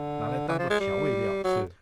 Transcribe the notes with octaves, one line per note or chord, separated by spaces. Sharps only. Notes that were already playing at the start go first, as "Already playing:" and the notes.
Already playing: D3
E3
F3
G#3
G3
F#3